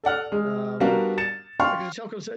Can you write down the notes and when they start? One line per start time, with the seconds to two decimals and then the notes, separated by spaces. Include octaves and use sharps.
0.04 A4 D5 F#5 F6
0.32 G#3
0.80 G3 B3 D4 F#4 A#4 F5
1.18 A6 C#7 E7
1.60 F5 G5 C6 C#6 F6